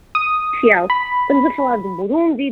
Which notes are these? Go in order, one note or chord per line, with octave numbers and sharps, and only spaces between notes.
D#6
B5